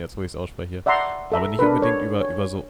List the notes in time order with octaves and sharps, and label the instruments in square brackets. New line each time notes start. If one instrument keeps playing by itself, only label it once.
[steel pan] D5 E5 F#5 A#5 C6
A4 E5 A#5
D4 A#4 B4
A4 C#5
C#5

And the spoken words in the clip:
jetzt wo ich es ausspreche. Aber nicht unbedingt über, über so